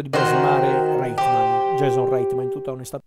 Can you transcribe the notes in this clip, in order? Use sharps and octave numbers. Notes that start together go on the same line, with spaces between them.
D#3 F#4 C5 G5
G4 C5